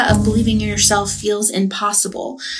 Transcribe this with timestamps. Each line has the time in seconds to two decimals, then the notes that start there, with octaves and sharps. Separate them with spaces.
0.09 G1 C2 D3 G#3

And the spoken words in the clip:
of believing in yourself feels impossible,